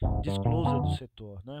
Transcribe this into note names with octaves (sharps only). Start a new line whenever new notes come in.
F1 C2 G#2
G2
D1 A#2
G2 C#3 F#3 B3
F2 D3